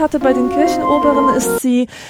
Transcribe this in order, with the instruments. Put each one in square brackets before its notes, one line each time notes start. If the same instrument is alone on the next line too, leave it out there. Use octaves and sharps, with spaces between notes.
[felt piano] C#4 F4 [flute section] F#4
[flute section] F5
[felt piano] F4
C4 D#4
[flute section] C6
[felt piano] A#3
[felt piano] A3 C4 [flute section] A#4
[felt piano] F#3 A#3 [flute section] A#4